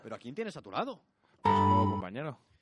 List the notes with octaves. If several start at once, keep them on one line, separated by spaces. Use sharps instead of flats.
G2 A4 A#5 B5